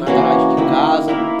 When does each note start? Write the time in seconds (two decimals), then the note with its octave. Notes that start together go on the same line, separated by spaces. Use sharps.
0.06 E3 A#3 C#4 F#4
0.57 D#3 A#3 E4
1.08 A#3 E4 A#4